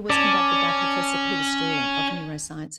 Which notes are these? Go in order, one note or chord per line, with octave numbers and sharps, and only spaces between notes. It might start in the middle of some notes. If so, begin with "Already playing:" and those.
C#4 D5 A5